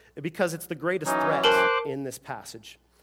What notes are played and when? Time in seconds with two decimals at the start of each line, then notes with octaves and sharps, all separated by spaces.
1.06 E3 F#3 C#4 D#4
1.44 A#4 C5 A5 D6 F#6 F#7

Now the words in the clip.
because it's the greatest threat in this passage